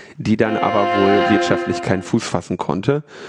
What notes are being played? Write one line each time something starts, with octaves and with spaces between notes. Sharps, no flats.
C4 F4